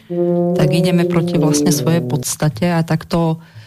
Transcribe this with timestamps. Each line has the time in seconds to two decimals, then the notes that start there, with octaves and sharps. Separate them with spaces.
0.10 F3
0.52 F#3
0.92 F3
1.34 D3
1.75 B2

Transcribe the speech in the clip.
tak ideme proti vlastne svojej podstate a takto